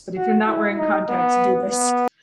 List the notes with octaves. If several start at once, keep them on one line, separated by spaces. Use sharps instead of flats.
F#4
E4
D#4
B3
B3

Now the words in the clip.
But if you're not wearing contacts, do this.